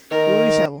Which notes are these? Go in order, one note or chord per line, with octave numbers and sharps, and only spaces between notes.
D#3 A#4